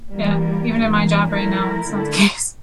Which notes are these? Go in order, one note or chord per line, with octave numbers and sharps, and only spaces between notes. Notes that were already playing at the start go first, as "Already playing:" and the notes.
E3 G3 A#3
G2 E3 A#3
F3 A3 E4 A#4
D3 A3 E4 A4